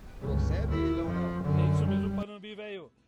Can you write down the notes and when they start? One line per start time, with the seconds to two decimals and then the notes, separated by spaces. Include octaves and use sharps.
0.22 G1 C#2
0.69 D#2 E4
1.04 F2 F3
1.43 F#2 D3
1.88 G3